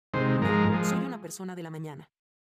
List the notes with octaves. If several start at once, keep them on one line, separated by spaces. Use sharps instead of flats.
C3 D#3 G#3 C5
G#2 F3 G#3 A#4
F3 G#3